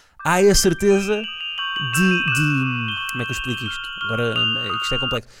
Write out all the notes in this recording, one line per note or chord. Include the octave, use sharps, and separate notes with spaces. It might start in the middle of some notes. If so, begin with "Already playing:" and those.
D6 G6
D6 G6 G7
D7
D#6 G6 D#7
E7
F7
D#6 G6 F#7
F7
C#6 E6 G6 F#7
F#7
C#6 E6 G6 E7
D#7
D6 F#6 E7
D6 F#6
G7
C#6 F#6 F#7
F#7
C#6 F#6 F7
G7
C#6 F6 G7
F#7
C#6 F6 G7
F7
D#6 F#6 F7
D#6 F#6